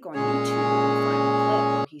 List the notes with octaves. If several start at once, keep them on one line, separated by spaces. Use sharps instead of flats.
A#2 G#3 C#4 G#4 C#5